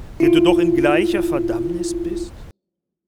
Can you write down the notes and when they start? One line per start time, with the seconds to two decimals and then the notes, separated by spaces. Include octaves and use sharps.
0.20 E4 F4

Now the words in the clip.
der du doch in gleicher Verdammnis bist?